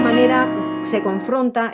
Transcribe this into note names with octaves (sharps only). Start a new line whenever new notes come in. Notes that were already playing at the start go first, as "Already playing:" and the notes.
Already playing: A#2 F#3 A3 C4 C#4 D#4
D#4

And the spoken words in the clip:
manera se confronta